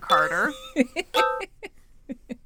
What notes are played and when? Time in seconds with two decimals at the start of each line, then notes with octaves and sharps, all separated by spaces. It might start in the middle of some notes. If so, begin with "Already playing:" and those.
0.10 C5 E6 A6
1.14 B4 C5 A5 D#6 E6 G6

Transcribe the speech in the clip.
Carter.